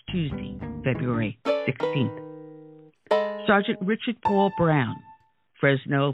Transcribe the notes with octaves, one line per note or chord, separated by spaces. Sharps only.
G1
D#1 C#2 G3 B3
G#1 D2 C3 A#3
D2 D#3 E3 G#3
G#1 D3 D4
C#4 A4 B4 C#5 D5
D#3 B4
G#3 A4 D#5 F#5 B5
A5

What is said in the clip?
Tuesday, February 16th. Sergeant Richard Paul Brown, Fresno